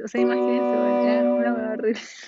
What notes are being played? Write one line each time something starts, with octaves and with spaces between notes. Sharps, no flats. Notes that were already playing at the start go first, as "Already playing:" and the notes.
B3 F#4 D5